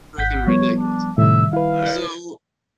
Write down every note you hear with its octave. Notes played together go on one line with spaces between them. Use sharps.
G#1 F#5 G6 B6
F3 G3 B3 C#5
D4
A2 C3 D#3 G3 E5
E4 B4 F5